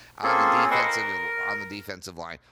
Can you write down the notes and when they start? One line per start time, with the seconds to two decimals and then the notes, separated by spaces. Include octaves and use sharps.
0.23 A#3 C4 C#4 F4 G#4 A4
0.71 B4 C5 D#5 G5 C6 C#6
0.84 A#4